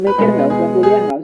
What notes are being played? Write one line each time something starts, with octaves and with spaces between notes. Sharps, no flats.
B4
B2 G#3 B3 G#4
G#4
G#4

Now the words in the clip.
mikir nggak usah kuliah nggak